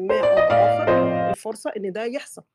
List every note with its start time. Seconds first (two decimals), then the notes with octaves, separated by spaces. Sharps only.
0.09 C5
0.23 D5
0.37 D#5
0.49 A2 D5 F5
0.87 F3 C4 C5 D#5